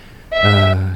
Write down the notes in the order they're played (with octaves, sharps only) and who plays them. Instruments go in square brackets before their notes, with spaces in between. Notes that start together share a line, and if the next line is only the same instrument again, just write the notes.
[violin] E5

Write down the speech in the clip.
äh,